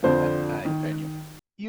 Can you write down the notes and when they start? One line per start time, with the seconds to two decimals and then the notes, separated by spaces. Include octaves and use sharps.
0.03 F2 D3 F3 C5
0.65 D#3